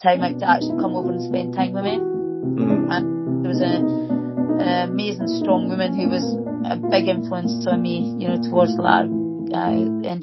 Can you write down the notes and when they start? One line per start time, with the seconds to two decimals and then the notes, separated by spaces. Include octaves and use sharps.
0.14 C#4
0.19 B2 D4
0.48 B2
0.61 D#4
0.70 E4
0.75 B2 D#4
0.97 F#4
1.03 B2 F4
1.31 B2
1.59 B2
1.81 G4
1.86 E3 F#4
2.14 E3
2.43 C3
2.61 C#4
2.70 E3 D4
2.97 E3
3.26 C3
3.53 B2 D#4
3.61 E4
3.70 D#4
3.81 B2 D#4
4.09 B2 D4
4.37 B2 D4
4.49 D#4
4.59 D4
4.66 B2
4.93 B2
5.20 A#2 E4
5.41 D#4
5.49 A#2 C#4
5.63 D4
5.77 A#2
5.84 C#4
5.98 D4
6.04 A#2 C#4
6.22 A#3
6.25 B3
6.32 A#2
6.46 D4
6.60 A#2
6.83 F4
6.87 A#2 E4
7.16 A#2
7.44 A#2
7.71 A#2
8.00 A#2
8.27 A#2
8.55 A2 F4
8.83 A2
9.11 E3
9.39 E3
9.66 A2